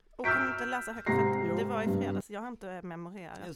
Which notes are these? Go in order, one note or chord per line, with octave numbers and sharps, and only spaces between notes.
E6 F6 G6 B6 D7
G#2 C3 A#5 A#6 C7
G2